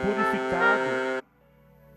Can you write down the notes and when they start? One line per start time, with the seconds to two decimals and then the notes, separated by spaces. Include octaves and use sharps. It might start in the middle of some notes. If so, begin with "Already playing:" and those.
Already playing: C3
0.18 A4
0.61 A#4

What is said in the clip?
purificado.